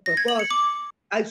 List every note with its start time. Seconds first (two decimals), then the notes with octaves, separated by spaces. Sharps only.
0.06 A#6
0.17 G#6
0.28 F#7
0.39 C#7
0.51 D6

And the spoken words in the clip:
proposta, as